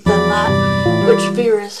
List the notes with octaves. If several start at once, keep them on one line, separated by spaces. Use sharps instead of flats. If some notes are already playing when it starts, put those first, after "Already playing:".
E2 F3 F#3 G#4 D5 B5 D6
G2 C3 G3
A2 E3 F4
G3